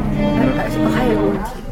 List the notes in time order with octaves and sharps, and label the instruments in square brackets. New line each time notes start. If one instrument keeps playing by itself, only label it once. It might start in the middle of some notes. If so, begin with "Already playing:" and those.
Already playing: [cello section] D#2 D3 F3 G#3
D4
D2 C3 D#3 D#4